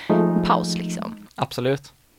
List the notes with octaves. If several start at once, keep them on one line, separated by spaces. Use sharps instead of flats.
F3 G#3 A3 D#4